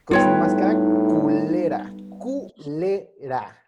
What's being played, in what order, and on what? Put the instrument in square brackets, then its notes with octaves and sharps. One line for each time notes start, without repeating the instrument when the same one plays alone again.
[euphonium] A2 [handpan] G3 B3 B4 [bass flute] D#4 [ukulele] F4 C#5 G5